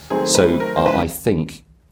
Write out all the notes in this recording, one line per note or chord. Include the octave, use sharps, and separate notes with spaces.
D#3 F#3 A3 C4 G#4
B4
A#4
C5
C#3 E3 G#3 B4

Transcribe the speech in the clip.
So uh, I think,